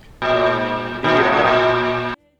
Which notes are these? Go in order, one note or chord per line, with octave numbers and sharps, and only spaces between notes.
A#2
A#2
A2
A2
A#2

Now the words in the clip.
呃，里里外外